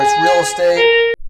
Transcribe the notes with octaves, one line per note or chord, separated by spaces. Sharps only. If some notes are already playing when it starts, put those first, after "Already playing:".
Already playing: G#4
A#4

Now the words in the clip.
it's real estate,